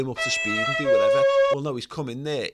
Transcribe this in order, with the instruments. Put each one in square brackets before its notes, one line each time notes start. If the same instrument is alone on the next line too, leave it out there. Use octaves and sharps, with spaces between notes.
[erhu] E5
C#5